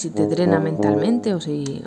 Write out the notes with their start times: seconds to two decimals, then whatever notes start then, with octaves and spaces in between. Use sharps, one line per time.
0.15 G#2
0.46 G2
0.77 G#2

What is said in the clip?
te drena mentalmente o si,